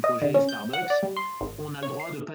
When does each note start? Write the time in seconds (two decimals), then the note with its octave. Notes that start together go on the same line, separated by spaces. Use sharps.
0.04 D#5
0.22 D3
0.34 C#4
0.49 G6
0.73 F#5
0.90 D5
1.03 G3
1.17 C6
1.41 G#1
1.83 C#5
2.00 C7